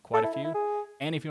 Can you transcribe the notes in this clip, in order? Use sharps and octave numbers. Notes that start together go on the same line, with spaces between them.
A4
E4
E4
E4
G#4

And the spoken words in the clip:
quite a few. And if you